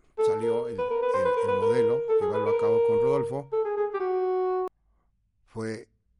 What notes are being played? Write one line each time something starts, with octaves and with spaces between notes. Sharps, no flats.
A4
A#4
B4
A#4
B4
C5
B4
A#4
B4
A#4
A4
G#4
B4
A#4
A4
G#4
G#4
G4
F#4